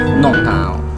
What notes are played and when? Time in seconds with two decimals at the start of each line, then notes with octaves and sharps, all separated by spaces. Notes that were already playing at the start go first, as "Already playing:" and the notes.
Already playing: D#3 B3 G#6
0.13 G#3
0.33 E3 F#6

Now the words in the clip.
弄他哦？